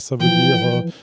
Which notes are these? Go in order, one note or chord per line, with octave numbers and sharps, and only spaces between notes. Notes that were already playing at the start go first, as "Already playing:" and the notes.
E3 F3 G5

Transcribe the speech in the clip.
Ça veut dire